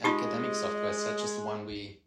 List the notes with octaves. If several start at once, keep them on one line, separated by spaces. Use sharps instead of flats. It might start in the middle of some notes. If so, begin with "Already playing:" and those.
G#3 D#4 F4 G4 D#5 A5 B5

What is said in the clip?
academic software such as the one we